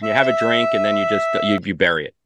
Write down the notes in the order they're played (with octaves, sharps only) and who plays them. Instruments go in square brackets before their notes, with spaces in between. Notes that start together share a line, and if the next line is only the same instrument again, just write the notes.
[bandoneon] E5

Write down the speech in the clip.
You have a drink, and then you just you you bury it.